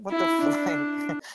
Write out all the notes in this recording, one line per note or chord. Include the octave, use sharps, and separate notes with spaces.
E4
D4